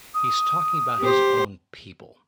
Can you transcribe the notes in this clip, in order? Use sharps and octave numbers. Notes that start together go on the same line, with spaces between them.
D#6
G4 C5